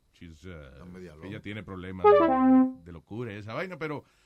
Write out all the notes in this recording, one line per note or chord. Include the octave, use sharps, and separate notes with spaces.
G#4
D5
E4
C4